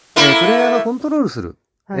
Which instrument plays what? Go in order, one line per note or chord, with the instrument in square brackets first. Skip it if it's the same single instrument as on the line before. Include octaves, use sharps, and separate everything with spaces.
[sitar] A3 A#3 E4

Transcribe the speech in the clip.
えプレイヤーがコントロールする、はい。